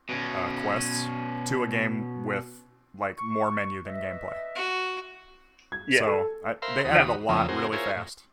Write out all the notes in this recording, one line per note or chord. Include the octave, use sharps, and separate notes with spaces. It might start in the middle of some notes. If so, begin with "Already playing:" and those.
B2 C#4
C#6
B4 D#5 E5
F#4
G#6
A4
A#4 C5 E5 F5 B5 C6
D#2 F#4 B5 D#6
F2 C#3 F3 A#3 D#5 E5
C4 F#4 G#4 A#4 C5
E4 F4 G#4 A#4 C5 C#5
A2